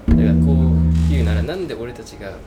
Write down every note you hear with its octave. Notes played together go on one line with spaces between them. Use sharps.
D#2 E3